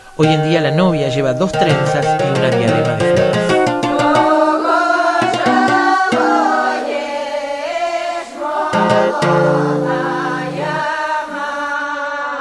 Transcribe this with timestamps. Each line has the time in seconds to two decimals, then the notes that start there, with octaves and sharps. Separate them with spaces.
0.23 D#3
1.53 D#3
1.69 D3 F3
1.86 D#3
2.02 D#3
2.19 D#3 F#3
2.35 F3 G#3
2.52 F#3 A#3
2.68 D#3 F#3
2.85 D#3
3.00 D3 F3
3.16 D#3 F#3
3.33 F3 G#3
3.49 D#4 F#4
3.66 D4 F4
3.83 D4 F4
3.99 D4 F4
4.15 D#4 F#4
5.22 F#4
5.34 F4
5.46 B3 D#4
5.68 D4 F4
6.12 B3 D#4
8.73 F3 G#3
8.90 F3 G#3
9.22 D3 F3